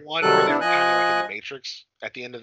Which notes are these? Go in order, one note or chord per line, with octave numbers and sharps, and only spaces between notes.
C3 D#3 F#3 G3 A4 F#6
B3 D4 E4
F3 D#5 G#5 F#6